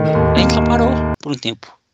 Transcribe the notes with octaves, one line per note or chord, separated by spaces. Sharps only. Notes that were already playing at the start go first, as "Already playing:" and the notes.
Already playing: A2 D#3
D#2
A#3